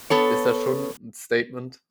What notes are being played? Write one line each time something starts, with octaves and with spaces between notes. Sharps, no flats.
B3 A4 C#5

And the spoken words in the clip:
ist das schon ein Statement.